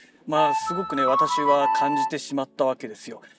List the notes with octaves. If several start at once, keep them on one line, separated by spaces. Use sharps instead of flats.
A5
E6
E6
B5
C#6
B5
B5
A5